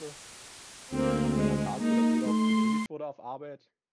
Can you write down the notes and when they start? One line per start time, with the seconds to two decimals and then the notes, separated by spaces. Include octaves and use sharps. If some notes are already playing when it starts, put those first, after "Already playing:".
0.92 D2 A#3 C4
1.34 G#3
1.81 A#3 D#4
2.26 A3 C6